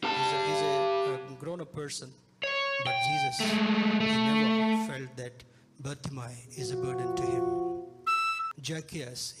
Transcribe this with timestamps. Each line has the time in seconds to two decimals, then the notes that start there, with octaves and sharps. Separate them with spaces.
0.04 G4 A5
2.43 C#5
2.87 G5
3.40 G#3 A3
4.00 A3
6.58 F3 F4 F#4
8.07 E6